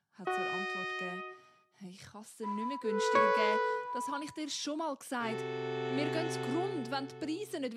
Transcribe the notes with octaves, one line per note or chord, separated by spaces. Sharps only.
F#4 D#5
B5
A4 B4
C#5
B5
C3 F#4 A4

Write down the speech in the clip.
hat zur Antwort gegeben: Ich kann es dir nicht mehr günstiger geben. Das habe ich dir schon mal gesagt. Mir gehen Grund, wenn die Preise nicht